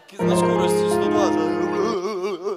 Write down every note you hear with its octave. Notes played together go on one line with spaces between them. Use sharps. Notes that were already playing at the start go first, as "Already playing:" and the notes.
G#2 F3 G#3 A#4
C5
A#4
G#4
F4
D#4
F4